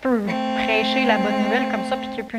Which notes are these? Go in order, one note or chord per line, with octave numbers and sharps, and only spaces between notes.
A3 C4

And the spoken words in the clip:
peut prêcher la bonne nouvelle comme ça, puis qu'il peut